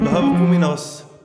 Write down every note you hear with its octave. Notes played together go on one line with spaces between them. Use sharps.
A3
G3
C#4
F3